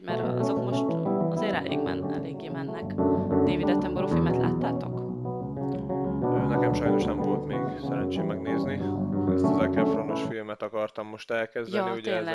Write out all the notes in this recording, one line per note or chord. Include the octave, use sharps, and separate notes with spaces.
B2 F#3 A3
B2
A3 C#4
B2
A3 C#4
E3
G3 B3 E4
E3
G3 B3 E4
F#2
D3 A3 C#4 G4
F#2
D3 A3 C#4 G4
C#3
F#3 A3
C#3
F#3 A3
G1
F#2 D3 A3 D4
G1
F#2 D3 A3 D4
D2
D3 G3 D4
D2
D3 G3 D4
E2
B2 F#3 C#4
E2
B2 F#3 C#4
B1
B2 F#3 B3
B1
B2 F#3 B3
C#2
C#3 F#3
C#2
C#3 F#3
C#2
B2 F#3 B3 D4
C#2
B2 F#3 B3 D4
D2
D3 G3 B3
D2
D3 G3 B3
D2
C#3 E3 B3 F#4
D2
C#3 E3 B3 F#4
F#2
E3 G3 C#4
F#2
E3 G3 C#4
G1
G2 F#3
G1
G2 F#3
F#2
D3 A3 C#4
F#2
D3 A3 C#4
D3
A3 C#4 E4 B4